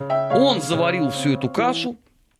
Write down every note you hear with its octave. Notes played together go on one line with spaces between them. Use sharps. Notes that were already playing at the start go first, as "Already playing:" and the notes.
Already playing: C#3
E5 G5
C#3 C#5 F5
C#3
C4
E3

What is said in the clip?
Он заварил всю эту кашу,